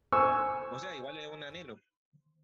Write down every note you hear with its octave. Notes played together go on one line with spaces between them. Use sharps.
C5 G#5 C#6 E6